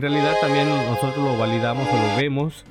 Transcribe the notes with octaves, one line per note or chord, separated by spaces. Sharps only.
G#4 C5 D#5 G#5
G#4 C5 F5 G#5
D4 G#4 B4 F5 G#5